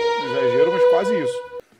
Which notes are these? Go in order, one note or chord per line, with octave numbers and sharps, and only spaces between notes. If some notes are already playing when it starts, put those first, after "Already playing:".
Already playing: A#4
B4